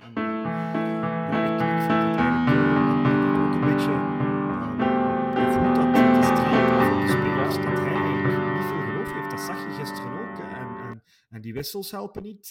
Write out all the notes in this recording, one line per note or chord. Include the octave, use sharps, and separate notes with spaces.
A3 E4
E3
A3 E4
E3
A3 E4
E3
A3 E4
E2
D3 G3
E2
D3 G3
E2
D3 G3
E2
D3 G3
E2
B2 A3 C4 G4
E2
B2 A3 C4 G4
E2
B2 A3 C4 G4
E2
B2 A3 C4 G4
G2
D3 F#3
G2
D3 F#3
G2
D3 F#3